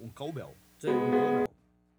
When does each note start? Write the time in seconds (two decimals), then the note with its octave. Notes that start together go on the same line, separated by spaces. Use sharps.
0.87 G#3 B3
1.12 G#3 B3